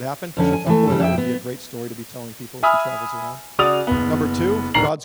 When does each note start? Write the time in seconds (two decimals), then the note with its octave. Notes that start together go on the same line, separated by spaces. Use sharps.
0.37 F2 D3 C#4
0.53 G#5
0.66 E3 A3
0.87 C#3 G3 A4
1.00 F2 E5 G5
1.18 B3
2.63 E5 G#5 B5 D#6 F6
3.59 C#3 F#4 D5 D#6 F7
3.87 F#1 B3
4.74 D1 D#3 D4 A#5 C7 F#7